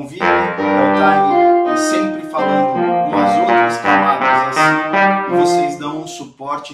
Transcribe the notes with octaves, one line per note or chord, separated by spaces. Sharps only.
F2 A#4
G2 A#4
G4
F4
D#4
G3 C4
F3 A#3
G2 A#3
A#2
G2
C3
D#3 D#4
G3
F3 F4